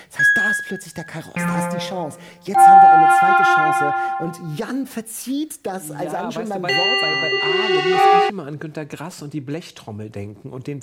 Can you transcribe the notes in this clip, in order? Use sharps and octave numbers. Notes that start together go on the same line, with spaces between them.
G#6
F3
F4 G5
G4 B6 F7
F#4 G4
G#4 G5 D6 D#6